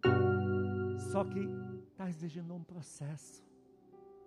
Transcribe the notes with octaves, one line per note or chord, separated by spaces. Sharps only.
G2 B2 F#4 F6